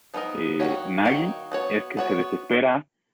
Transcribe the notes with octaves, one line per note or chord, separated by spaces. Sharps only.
F3 B3 D#4 A#4 D#5
D#3 A#3 D#4 F#4 C#5
D#3 A#3 D#4 F#4 C#5
B3 F#4 C#5
B3 F#4 C#5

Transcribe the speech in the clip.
eh, Nagy es que se desespera